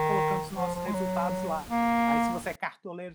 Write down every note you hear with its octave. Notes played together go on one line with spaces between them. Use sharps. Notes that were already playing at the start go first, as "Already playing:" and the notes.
Already playing: D#3
F3
F3
G#3
F#3
A#3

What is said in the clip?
colocando os nossos resultados lá. Aí se você é cartoleiro